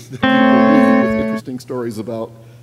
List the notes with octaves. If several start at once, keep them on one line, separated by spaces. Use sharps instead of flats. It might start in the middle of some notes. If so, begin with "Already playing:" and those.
A3 C4 C#5